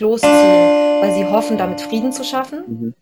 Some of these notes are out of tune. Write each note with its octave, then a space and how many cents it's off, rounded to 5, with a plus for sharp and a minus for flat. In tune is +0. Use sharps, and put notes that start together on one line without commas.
D4 +0 F4 +10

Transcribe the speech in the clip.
losziehen, weil sie hoffen, damit Frieden zu schaffen. Mhm.